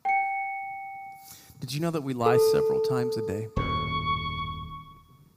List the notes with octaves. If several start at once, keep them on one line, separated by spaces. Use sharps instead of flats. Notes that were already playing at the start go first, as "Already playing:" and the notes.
G5 C#7
A4
D#1 F#2 A2 C#6